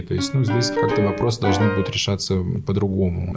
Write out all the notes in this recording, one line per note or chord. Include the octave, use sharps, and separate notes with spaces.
C#4
G3 D4
A#4
C4 D#4 G#4 D5
A#2 D4 B4 F#5
A#4 C5 D#5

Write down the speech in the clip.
То есть, ну, здесь как-то вопросы должны будут решаться по-другому.